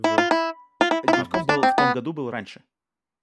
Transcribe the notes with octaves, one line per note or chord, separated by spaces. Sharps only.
E4
F4
E4
F4
E4
E4
F4
E4
D4
C4
B3